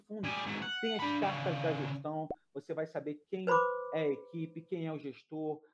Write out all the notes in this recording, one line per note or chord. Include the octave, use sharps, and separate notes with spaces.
G3 G#4
G#2 F#3
F#5
D4 B5
C#3 D4
B4 C5 B5 C6 D6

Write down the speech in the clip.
fundo. Tem as cartas da gestão, você vai saber quem é a equipe, quem é o gestor.